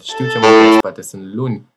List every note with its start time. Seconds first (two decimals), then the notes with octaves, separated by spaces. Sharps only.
0.12 A4 A5
0.42 A2